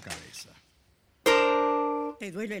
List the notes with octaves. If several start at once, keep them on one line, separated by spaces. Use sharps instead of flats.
D4 A#4 C5